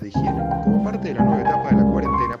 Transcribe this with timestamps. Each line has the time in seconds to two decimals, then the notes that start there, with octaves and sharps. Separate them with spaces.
0.14 C#2 C3 E3 A#3 G#5
0.27 G5
0.39 F5
0.51 G5
0.67 C2 C3 G3
1.18 C2 C3 G3 A#3 G#5
1.32 G5
1.45 G#5
1.70 C#2 C3 G3 A#3
2.05 C#6
2.13 C6